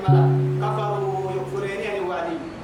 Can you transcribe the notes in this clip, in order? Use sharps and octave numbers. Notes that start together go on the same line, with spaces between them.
C#3 F#4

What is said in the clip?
مرة كفروا يكفرين يعني وعدي